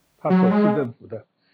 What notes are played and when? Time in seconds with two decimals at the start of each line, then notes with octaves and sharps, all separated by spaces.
0.30 F#3
0.51 G#3